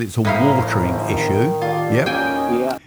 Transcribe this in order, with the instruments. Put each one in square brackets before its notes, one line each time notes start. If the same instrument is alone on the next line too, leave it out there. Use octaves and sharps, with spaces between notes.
[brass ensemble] G1 F3 [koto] A2 E4 F5 [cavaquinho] D#4 A#4
[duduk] D#3
[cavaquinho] F4 [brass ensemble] G4 A4 D5
[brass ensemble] D#2 D#5 [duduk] C#4 [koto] G5 G#5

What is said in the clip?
it's a watering issue. Yeah. Yeah.